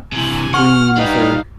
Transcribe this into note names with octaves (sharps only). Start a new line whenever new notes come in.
C3 E3 G#5
F#5 C#6 F6
G3 D#4 B4 F5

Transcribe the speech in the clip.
dreams or